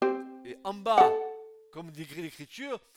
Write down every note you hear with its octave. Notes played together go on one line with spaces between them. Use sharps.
C4 G4 C5
A4 F#5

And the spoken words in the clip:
et en bas. Comme dit l'Écriture,